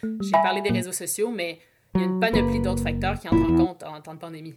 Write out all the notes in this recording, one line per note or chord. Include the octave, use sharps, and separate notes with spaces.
A3
G3
E5 G#5 B5
A#2 F#3 A#3
F#3
F#1 A#3 B4
F#1 A#2 E4
E2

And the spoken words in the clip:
J'ai parlé des réseaux sociaux, mais il y a une panoplie d'autres facteurs qui entrent en compte en temps de pandémie,